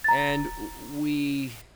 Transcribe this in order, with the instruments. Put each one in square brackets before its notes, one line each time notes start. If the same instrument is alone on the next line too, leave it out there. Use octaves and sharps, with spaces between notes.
[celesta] A#5 A6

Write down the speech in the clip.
and we